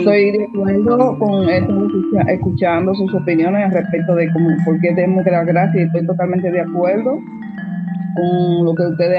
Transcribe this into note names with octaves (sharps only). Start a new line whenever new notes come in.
C4
C4
A#3
D4
D4
D4
C4
C4
E4
D4
D4
E4
D4
E4
D4
A#3
C4
A#3
D3
G3
A3
G3
F3
E3
E3
E3
F3
G3
F3
G3
A3
A3
E3
E3
E3
E3
F3
G3
E4
D4
A#3
A3
A3
G3
F3
G3
E3
E3
D3